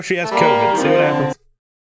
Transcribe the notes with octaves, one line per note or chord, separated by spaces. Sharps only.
A3
G3 A#3
D#3
F3 C4
D3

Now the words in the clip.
she has COVID. See what happens.